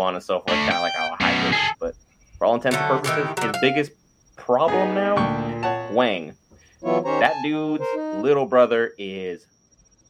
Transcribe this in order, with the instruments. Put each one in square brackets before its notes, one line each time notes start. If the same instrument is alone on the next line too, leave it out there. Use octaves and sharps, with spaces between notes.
[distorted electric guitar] A3 D4
G5
F#2 B2
G#4 A4
[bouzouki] D3 F#3 A3
A2 D#3 E3 G4
D3 F#3
F5
[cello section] B3 D#4 [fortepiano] G#4
[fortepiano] D2 G5 C#6 [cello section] A#2
[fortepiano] C#5 F#5 A5
[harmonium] E3 F#3 B3 E4 F4 C#5
D#3 C#4 G4 C5 C#5 A#5
G#5 A5
D#3
A#4 C5
D#4